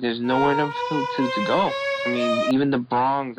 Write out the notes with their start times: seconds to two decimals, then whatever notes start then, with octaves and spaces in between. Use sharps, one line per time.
0.26 A#4
0.74 B4
1.21 C5
1.69 C#5
2.16 D#5